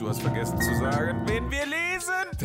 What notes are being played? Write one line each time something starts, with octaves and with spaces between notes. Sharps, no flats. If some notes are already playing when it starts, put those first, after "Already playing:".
Already playing: A#2 E3
C2
C2
F3
A#2 A#6
A6
C2
F#6
C2
F3
B2 C6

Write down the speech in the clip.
Du hast vergessen zu sagen, wen wir lesen.